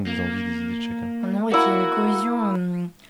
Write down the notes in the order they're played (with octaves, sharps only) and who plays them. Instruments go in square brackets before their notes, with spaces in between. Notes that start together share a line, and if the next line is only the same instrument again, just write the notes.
[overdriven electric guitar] A#3
[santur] A#3 E4 [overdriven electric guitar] F#4 F#5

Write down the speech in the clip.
des envies, des idées de chacun. On aimerait qu'il y ait une cohésion,